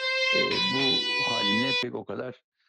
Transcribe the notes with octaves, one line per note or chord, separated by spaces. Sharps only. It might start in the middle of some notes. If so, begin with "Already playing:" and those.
Already playing: C5
B4
B4